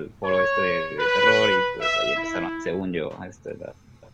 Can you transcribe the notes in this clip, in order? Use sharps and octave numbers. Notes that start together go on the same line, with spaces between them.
C#5
B4
E5
E4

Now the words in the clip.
foro este de, de terror y pues ahí empezaron, según yo, este, la-